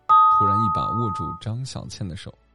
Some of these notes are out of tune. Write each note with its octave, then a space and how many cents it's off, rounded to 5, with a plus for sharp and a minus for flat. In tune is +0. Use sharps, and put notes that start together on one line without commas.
A5 +0 D#6 +10